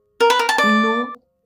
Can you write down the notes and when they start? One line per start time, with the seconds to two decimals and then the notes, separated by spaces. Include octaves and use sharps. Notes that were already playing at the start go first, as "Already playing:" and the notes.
0.20 A#4
0.30 B4
0.39 A#4
0.49 A5
0.58 D5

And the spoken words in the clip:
no